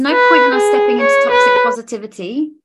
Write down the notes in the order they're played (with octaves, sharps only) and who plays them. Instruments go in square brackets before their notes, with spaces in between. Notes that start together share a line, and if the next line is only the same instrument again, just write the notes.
[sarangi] B4
G#4
C#5
B4